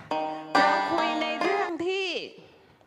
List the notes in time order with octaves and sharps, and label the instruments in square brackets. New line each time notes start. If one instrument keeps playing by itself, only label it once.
[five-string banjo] D#3
G3 D4 G4
A#3
F4 G#4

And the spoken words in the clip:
เราคุยในเรื่องที่